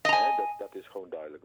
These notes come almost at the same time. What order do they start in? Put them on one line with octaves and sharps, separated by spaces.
D#5 A#5 G#5